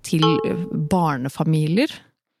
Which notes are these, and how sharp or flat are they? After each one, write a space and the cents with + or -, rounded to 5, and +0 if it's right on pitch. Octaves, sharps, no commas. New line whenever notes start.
A4 +0 G#5 +10 C#6 -35